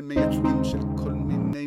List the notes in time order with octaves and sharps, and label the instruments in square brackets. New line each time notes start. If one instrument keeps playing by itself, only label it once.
[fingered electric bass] D#2 C#3 G#3 [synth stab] C4 D#4
[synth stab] C4 D#4
[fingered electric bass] D#2 C#3 G#3
A#2 F3 G#3